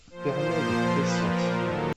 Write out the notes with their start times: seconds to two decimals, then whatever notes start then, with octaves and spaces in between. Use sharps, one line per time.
0.10 A#2 F3 C5
0.83 B4
1.19 A#4
1.55 D#2 D#3 F#3 A4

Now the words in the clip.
permet de pressentir